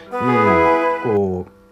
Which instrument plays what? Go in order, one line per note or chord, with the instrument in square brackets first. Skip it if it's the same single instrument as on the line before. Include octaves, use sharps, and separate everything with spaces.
[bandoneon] B3 [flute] B4
[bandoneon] G#4
E4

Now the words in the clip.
うんこ